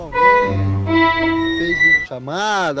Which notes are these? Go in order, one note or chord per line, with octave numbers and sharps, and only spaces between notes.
B4
G2
E4
A#6
B6